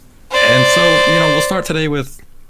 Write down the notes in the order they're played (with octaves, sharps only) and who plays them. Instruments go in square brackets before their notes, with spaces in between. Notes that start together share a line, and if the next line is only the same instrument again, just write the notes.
[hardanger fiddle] C5 D5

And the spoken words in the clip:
And so, you know, we'll start today with